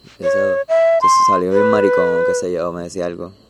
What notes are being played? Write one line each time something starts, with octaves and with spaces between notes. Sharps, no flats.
C#5
E5
C6
B4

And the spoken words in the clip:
eso, entonces salió bien maricón o qué sé yo, me decía algo.